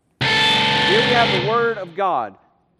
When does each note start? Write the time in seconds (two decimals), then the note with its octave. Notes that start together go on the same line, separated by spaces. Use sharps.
0.22 C#2 A4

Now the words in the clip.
And here we have the Word of God.